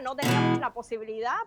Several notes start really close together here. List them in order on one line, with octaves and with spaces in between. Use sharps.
D3 B2 E3 G#3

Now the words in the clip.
no teníamos la posibilidad